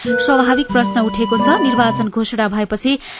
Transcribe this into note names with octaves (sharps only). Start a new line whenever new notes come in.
A#3 B4
G3 B5
G#3 B3 D5
C3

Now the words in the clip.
स्वाभाविक प्रश्न उठेको छ निर्वाचन घोषणा भएपछि